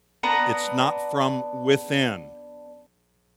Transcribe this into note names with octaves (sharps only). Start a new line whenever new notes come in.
B3 D4 B4 A#5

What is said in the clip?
It's not from within.